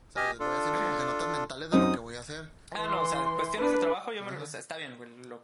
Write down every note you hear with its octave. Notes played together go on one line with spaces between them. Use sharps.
G4 D#5 G#5 F6
D4 F4 A4
F#2 C4 D#4 D#6
E3 C6
D4 B4